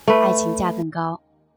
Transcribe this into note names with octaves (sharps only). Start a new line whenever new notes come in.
A3 B4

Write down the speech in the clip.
爱情价更高。